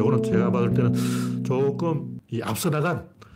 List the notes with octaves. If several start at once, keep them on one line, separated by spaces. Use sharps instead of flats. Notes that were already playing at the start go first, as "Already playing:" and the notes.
Already playing: B2 A3
F#3
B2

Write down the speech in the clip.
이거는 제가 봤을 때는 조금 이 앞서 나간